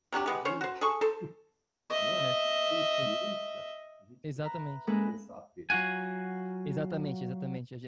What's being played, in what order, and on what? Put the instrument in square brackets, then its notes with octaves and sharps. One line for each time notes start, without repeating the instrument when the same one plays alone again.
[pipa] C3 F#3 D4 G4
G#3 B3 G4
C#4 C5 C#5
F#4 C5
G#4 A4 C#6
A4 C5
[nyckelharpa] D#5 E5
[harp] B4 E5 A#5
G#3 A#3 C#4 G#4 A4 B4
[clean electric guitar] F#3 F4 F#4 F#5 G#5